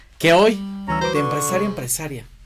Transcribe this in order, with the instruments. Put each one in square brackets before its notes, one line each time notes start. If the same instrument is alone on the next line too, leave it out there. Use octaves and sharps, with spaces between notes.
[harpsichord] G#2
G3
[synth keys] D2 E3 E6 [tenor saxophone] C#4 [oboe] A#5
[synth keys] F#3 B4 D6 [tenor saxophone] C5
[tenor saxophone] D3 [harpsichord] C6 [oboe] C#6
[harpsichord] G#2 [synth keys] C3 G#3